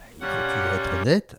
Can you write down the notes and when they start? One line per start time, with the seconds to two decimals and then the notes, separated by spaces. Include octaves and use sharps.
0.20 A#2 G3 C#4 F#5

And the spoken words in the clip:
Il faut toujours être honnête.